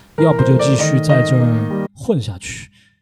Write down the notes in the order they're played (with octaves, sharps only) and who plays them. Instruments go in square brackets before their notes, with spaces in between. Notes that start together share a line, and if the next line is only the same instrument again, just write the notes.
[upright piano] E3 A#4
C5
A3
D5
D#3 D#5
D#3 D#5
A#3
G3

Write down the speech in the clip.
要不就继续在这儿混下去。